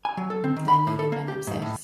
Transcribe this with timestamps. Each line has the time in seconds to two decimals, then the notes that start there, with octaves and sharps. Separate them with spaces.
0.05 G#5
0.17 F#3
0.30 A4
0.44 C4
0.56 D#3
0.68 B5
0.87 A2
0.99 A4
1.12 A#3
1.28 G4
1.47 G#2
1.62 A2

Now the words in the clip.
Und dann irgendwann am 6.